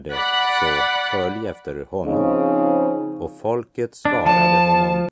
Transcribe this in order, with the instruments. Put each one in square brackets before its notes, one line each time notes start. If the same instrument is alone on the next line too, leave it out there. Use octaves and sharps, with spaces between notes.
[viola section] D5 F#5 B5
[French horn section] C#3 F3 C4 D#4
[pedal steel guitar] D4
[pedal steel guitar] F3 [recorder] A5